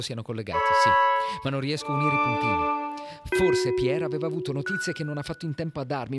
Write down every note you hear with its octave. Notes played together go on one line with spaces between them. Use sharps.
A4 C#5 B5
D4 A4 D6
F#4
F#6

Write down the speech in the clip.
siano collegati, sì, ma non riesco a unire i puntini. Forse Pierre aveva avuto notizie che non ha fatto in tempo a darmi,